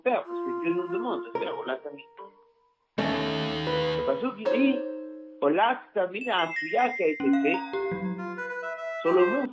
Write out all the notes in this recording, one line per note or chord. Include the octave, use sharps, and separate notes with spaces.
F4
A#4
D#2 A3 C#4
B4
D#4 A4 C5 C#5
E7
C7
A#6
C7
C#4
F5
A#5
G4
F#3
F4
B4
B4
E5
E5
G4
C5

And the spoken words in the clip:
faire, parce que Dieu nous demande de faire Olat Tamid. Le Passouk il dit Olat Tamid Asuya qui a été fait sur le mont